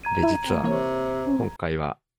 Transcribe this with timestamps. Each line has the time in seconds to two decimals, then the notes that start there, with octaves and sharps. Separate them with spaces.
0.04 A#5 G#6 D#7
0.63 C3 E3 A#3 C#5